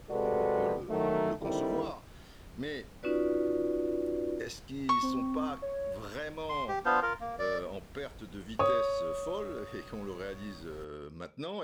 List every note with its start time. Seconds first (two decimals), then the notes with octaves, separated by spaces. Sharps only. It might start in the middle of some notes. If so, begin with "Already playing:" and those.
0.10 C3 G#3 F#4 A4 B4 D5
0.90 D#3 F#3 A3
1.42 D3 D#3 G3 C4 E4 A4
3.03 C#4 D#4 F4 F#4 B4 D5
4.89 C#6
5.02 C4
5.62 C#5
6.49 C6
6.68 G4
6.85 B3 D4 F4 C5
7.02 F4 A#4
7.20 A#3
7.39 D5
8.59 C#5 D#6